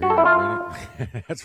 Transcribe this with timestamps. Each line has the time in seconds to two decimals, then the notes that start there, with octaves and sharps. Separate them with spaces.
0.02 F#4
0.10 A4
0.18 E4
0.25 F4